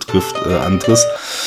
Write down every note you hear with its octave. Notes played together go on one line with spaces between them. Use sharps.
C3 A4
D#5
G3 C4 D#4
D#5
D5
D3 D#5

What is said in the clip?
trifft, äh, Andres.